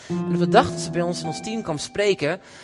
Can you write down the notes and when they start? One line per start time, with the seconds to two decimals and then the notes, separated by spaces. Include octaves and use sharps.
0.10 F3
0.61 E2
1.24 G5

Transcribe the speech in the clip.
En op dag dat ze bij ons in ons team kwam spreken,